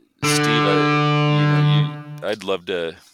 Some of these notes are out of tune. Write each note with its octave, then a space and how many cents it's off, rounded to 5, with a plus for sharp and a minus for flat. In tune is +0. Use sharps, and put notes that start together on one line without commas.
D3 +15